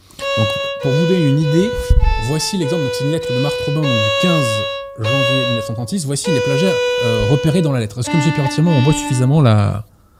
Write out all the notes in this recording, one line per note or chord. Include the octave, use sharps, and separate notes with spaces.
C#5
B4
B4
A4
B4
B4
C#5
C#5
B4
D4
D4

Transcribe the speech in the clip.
Donc, pour vous donner une idée, voici l'exemple. Donc, c'est une lettre de Marthe Robin, donc du 15 janvier 1936. Voici les plagiats euh, repérés dans la lettre. Est-ce que, M. Pierre-Tirmont, on voit suffisamment la,